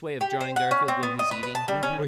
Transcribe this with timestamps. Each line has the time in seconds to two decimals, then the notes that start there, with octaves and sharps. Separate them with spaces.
0.21 G4
0.41 C5
0.56 F#5
0.71 C#4
0.88 C4
1.03 B3
1.19 D#5
1.31 B4
1.43 B4
1.55 A5
1.68 G3
1.83 C#4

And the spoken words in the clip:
way of drawing Garfield when he's eating, Mm-hmm. where